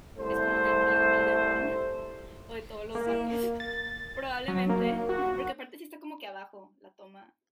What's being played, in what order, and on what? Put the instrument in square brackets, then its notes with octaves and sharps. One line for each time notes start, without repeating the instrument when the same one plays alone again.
[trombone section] C2 A3 C5
[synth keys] A#3
A6
F#3
A#3
F#4